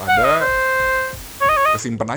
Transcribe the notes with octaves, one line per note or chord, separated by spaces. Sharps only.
F#5
F5
D#5
C5
C#5
D#5
C#5
D#5